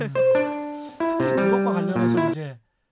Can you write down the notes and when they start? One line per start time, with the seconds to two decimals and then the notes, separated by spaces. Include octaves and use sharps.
0.15 C5
0.35 D4
1.00 E4
1.20 C3
1.37 G3
1.96 A#2
2.17 E4